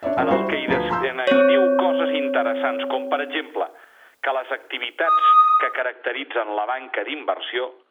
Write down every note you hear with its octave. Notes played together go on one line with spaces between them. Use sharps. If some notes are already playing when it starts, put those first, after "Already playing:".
D4 C#5 D5 E5
F3 C#4 D4 A#4
G3 E4 F#4 C5
D#4
D2 F3 B4 A#5 G#6 B6
F3 A#5 C6 E6 G6
C4 C#5
D#6